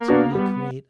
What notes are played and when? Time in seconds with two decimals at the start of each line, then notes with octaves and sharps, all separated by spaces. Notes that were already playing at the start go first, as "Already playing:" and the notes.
Already playing: A#3
0.08 B3 D4 F#4
0.35 G3 B3